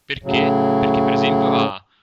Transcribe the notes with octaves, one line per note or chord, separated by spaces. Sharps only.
A2 C#3 F#3